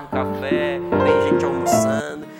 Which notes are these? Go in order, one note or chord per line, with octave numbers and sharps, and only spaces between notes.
G2 A4
F3
G2 A#4
C5
A#4
F3
F5
A2 E5